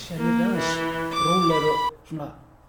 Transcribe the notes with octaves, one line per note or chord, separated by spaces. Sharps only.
A#3
E3
D6
B5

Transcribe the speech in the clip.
nýrði aðeins rólegur og svona